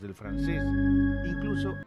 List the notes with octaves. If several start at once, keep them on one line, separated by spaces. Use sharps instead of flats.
G1 C#4 G#6